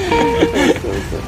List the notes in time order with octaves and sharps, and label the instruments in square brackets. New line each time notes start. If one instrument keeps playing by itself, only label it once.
[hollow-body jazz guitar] A#4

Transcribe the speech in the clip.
そう。